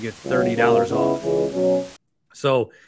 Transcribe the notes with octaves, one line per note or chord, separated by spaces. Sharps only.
C#2 C#3 F#3
C#2 B2 A#3
C#2 C#3 G#3 B3 E4
C#2 C#3 E3 G#3
B2 F#3 C#4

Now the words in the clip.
get $30 off. So